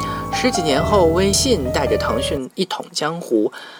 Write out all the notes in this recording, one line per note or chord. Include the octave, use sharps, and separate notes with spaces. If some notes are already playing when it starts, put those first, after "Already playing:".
Already playing: A1 G2 E3 A3 C4 C#6
G5
F5
D#5
E1 D2 D3 G3 E5
D#5
D5
C#5